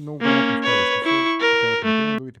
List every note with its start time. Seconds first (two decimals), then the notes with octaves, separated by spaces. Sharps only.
0.21 A#3 C#4
0.63 B4 C#5
1.04 E4 C#6
1.41 A#4
1.85 A3